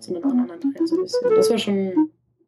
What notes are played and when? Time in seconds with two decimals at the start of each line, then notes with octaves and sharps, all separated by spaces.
0.24 C#4
0.31 B3
0.64 C#4
0.80 E4
0.92 E4
0.97 F#4
1.14 B4
1.24 B4
1.30 A4
1.97 D#4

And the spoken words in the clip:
sondern auch in anderen Teilen so ein bisschen. Das war schon